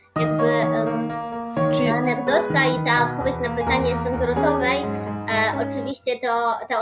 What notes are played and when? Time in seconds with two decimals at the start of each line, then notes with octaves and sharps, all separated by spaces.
0.16 D#3 D#5 D#6
0.39 A#3 C#5 C#6
0.62 D#3 C#5 C#6
0.86 A#3
1.09 A#3
1.32 A#3
1.56 D#3 C#5 C#6
1.79 D#3
2.04 B3
2.27 G#3 B4 B5
2.50 D#3
2.72 D#3
2.96 B2
3.20 E2
3.44 A#3
3.61 G#5
3.66 E2 A#4 A#5
3.89 A#3
4.13 E2
4.36 C#4 G#4 G#5
4.60 F#3
4.83 G#2
5.07 G#2
5.30 G#2
5.53 C#4